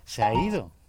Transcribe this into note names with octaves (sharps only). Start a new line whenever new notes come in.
E3 A#3 C#4 G#5
A#5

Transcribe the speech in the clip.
Se ha ido.